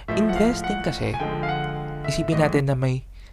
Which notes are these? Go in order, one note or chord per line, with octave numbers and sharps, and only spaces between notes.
A2 F3 G#3 E5
F#5
F5
F#5
G#5
D3 F3 G#3 G5
F5
F#5
E5
A2 E3 G#3 D#5